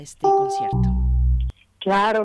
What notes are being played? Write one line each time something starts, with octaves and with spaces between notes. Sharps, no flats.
G4
B1